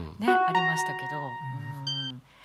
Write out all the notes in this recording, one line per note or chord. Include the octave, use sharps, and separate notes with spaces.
F#4
A#5
G6